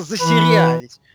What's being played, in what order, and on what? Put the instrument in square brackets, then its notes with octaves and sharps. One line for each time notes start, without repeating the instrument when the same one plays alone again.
[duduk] E3 [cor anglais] B4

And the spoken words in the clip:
«засериалить».